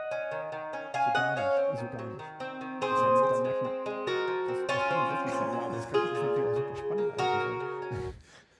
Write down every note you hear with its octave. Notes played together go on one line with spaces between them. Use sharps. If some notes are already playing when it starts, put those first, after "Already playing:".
Already playing: D#5 F#5
C#4
D#3
D#3
C#4
C#4 F5 G#5
C#4 D#5 F#5
C#4 C#5 F5
C4
D#3
F#3
D#3
C4
D#3
C4 G#4 C5
C#3
C4
G#3
C4
G#3
F3 F#4 A#4
F3
C4
C4 C#4 F4
C4
F3
A#2
F#3
A#2
A#2 F4 G#4
A#2
A#2
C#3
C#3
A#3
C#3 F#4 A#4
A#3
C#3
C#4